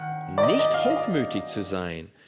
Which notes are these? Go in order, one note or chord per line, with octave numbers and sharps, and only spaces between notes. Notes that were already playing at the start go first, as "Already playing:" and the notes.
Already playing: D#3 F#5
D5
D#5
D#5
F5
D#5